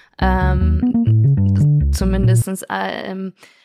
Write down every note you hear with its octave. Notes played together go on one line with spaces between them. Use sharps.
B1
C#2
D#2
B3
A#3
A2
C#3
G2
D3
C#2
A#1
A#2